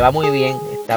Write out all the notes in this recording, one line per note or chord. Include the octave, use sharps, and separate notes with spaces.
G#4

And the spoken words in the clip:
va muy bien, está